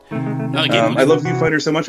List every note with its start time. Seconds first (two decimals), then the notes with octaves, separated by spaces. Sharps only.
0.11 D#3 A3
0.15 C3
0.26 G#3
0.40 A3
0.54 C#4
0.69 D#4
0.82 D#4
0.97 E4
1.10 F#4
1.25 C3 E3 F#4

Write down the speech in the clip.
no, the game Um, I love viewfinder so much.